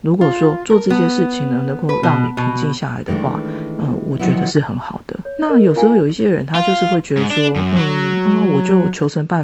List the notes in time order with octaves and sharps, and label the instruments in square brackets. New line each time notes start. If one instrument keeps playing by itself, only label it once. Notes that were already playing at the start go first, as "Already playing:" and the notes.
[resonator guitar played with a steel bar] F4
A#4
B3
B4
B2
B2
[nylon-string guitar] D#3 E3 G#3 A3 D4
D#3 F3 F#3 B3 E4
[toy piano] C#5
A#4 D#5
C#4 E4 F4 A#4 F5 G#5
[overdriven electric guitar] F4
G#2
D4
F#2
F#3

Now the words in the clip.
如果说做这些事情呢，能够让你平静下来的话。嗯，我觉得是很好的。那有时候有一些人，他就是会觉得说，嗯，嗯，我就求神拜